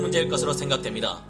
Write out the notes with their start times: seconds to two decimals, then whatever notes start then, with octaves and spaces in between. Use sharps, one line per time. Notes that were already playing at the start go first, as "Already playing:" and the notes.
Already playing: C#3 F#3 A4
0.13 B4
0.37 B4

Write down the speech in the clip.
문제일 것으로 생각됩니다.